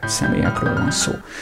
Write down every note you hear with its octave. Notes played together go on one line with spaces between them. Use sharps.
A2 G6
G3 G6
A2 F6
D#6
G3 G6
F6
F2 G6
F6